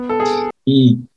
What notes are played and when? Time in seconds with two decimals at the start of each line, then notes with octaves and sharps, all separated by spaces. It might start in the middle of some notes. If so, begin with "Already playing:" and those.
Already playing: B3
0.09 A4
0.20 G#4